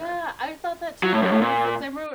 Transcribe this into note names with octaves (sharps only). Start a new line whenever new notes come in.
F#3
A2
F#2
A2
A#2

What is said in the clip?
Yeah, I thought that too. I was like, I remember.